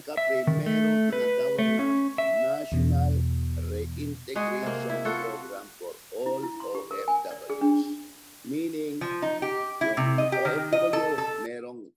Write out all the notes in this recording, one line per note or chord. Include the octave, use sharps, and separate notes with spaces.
E5
D#3
A3
B4
A3
C#4
E5
E2 B2
G#3 F#4 G#4
C3 A#3
E4
F4 F#4 A4
E4
E4
C6
G4
A#4
G#5
D5
G#4
D4
F3
D#4
G4
E4
C3
D#5
G4
D#3
D#5
A4
A4